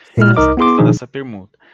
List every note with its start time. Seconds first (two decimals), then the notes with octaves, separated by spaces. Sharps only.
0.17 A#2 G#3 E4 F6
0.37 C2 D#4 A#4 D#5 D6
0.57 B3 E4 G#4 C6 D6
0.78 B2 D#3 F3 D4 D#4 G#4